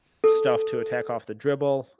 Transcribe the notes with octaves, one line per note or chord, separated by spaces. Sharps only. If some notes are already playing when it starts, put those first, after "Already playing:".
A4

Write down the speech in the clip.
stuff to attack off the dribble.